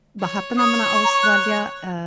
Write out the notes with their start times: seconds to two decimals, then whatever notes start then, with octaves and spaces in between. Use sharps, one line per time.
0.20 C#5
0.57 C#5 D#6
0.95 C#6
1.04 A#5
1.14 C#6
1.23 F#6